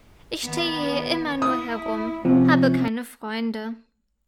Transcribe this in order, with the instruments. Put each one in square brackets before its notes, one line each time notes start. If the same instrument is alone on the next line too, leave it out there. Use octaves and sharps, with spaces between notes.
[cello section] D#3 B3
[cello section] E4 [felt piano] D#6
[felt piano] C3 [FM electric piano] F3 [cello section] C#4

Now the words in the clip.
Ich stehe hier immer nur herum, habe keine Freunde.